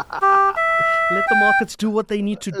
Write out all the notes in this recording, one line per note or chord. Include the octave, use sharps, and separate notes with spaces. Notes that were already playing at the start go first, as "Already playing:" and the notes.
G4
E5
G5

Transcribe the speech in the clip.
Let the markets do what they need to do.